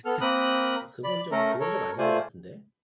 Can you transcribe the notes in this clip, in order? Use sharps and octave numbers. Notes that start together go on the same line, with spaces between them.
B3 A4 F6
A#3 C4 A#4 B5 D#6 F#6
D5 B5
A3 C#4 A4 A#4 A#5
A4 A#4 C#5
A3 F4 C5 D5 G#5